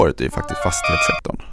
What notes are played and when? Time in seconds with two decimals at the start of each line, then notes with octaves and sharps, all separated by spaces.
0.32 D4
0.49 D5 F#5
0.61 F5 C#6
0.84 D#5 D6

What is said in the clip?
året är ju faktiskt fastighetssektorn.